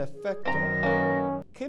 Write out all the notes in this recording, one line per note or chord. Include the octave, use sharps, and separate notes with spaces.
G#4
F#2 D#3 C4 A#5 A#6
A#3 B3 C#4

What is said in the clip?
efecto, ¿qué